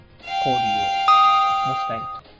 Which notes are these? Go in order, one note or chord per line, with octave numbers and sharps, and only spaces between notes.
F5 G5
D#6